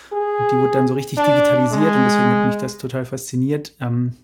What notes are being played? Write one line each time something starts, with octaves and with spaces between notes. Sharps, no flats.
G#4
D4
G#3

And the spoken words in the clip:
Und die wurde dann so richtig digitalisiert und deswegen hat mich das total fasziniert ähm,